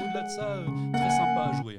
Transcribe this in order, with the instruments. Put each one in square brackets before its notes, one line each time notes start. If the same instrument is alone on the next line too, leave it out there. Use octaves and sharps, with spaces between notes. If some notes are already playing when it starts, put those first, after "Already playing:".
Already playing: [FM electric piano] G#3 [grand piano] F#5
[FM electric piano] G#4
C#3
C#3
[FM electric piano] A#3 [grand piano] F#5
[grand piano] G#5
F#5
[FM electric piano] A#3
C#3